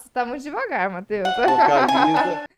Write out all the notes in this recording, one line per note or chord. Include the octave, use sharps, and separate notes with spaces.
F#5
A5
G#5
D4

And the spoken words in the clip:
Você tá muito devagar, Matheus. Localiza.